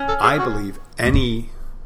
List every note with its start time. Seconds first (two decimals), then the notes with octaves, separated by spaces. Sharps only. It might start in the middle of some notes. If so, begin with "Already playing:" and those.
Already playing: C#4
0.08 A4
0.23 G#4
0.39 F#4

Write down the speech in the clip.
I believe any